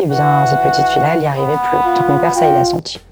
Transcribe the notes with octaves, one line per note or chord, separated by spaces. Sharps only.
E3 F#4
B3
F4
F4 G5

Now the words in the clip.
eh bien, cette petite fille-là, elle n'y arrivait plus. Donc, mon père, ça, il a senti.